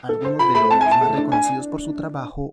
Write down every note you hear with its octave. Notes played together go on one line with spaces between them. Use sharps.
A4
C5
F4 B5
A3 B5
C4 A5
G#5
E4
A5
A3
D4
D4 G#5